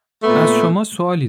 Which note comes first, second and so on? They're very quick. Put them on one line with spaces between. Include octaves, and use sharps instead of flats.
A3 B3 A#2